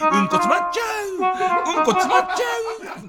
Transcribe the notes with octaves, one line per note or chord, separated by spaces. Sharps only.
D#4
C#4
D#4
F4
F#4
F#4
F4
D#4
F#4
F#4